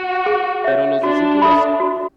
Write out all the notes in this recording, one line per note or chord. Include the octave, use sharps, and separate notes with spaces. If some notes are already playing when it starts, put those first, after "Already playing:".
Already playing: F#4
G#4
C#5 E5
D4 F#4
A4 E5 B5
F#4